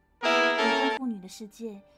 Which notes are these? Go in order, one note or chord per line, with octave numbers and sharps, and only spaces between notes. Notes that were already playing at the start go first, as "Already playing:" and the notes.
A#3 B3 E4 G#4 A#4
A#3 C#4 A4 A#4